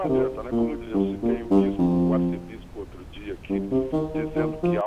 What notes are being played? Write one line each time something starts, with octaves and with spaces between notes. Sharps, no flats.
D#3
C3
A#2
G2
A#2
G2
F2
G2
C3
D#3
D#3
D#3
F3